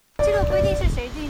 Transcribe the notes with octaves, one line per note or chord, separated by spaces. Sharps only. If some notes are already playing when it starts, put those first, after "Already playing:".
D5
D5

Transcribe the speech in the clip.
这个规定是谁定？